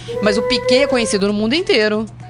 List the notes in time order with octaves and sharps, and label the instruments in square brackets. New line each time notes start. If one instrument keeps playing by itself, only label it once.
[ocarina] A#4
B4
C#5
C5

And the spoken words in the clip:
Mas o Piquet é conhecido no mundo inteiro.